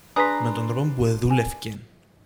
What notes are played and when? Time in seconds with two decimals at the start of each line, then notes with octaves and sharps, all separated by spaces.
0.16 D4 G#4 B4 A#5 C6 D#6 B6
1.31 G#5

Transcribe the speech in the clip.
με τον τρόπο που δούλευκε,